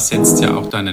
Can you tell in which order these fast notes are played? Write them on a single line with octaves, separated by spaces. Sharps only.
E3 G#3 B3 D#3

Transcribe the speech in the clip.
setzt ja auch deine